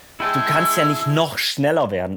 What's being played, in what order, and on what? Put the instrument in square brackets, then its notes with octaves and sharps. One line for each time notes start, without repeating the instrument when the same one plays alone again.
[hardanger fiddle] G#3 G#4 [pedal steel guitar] E4 G5 A5 [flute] E6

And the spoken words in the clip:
du kannst ja nicht noch schneller werden.